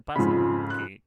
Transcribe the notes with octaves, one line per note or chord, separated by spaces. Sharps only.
F2 G#2 C#3 B5
F#6